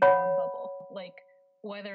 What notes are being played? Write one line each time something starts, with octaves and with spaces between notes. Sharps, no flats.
C#5 F#5 B5